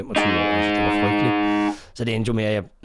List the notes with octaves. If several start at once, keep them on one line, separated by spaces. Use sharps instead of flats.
D#4 G#4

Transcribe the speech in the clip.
20-25 år, altså det var frygteligt. Så det endte jo med, at jeg,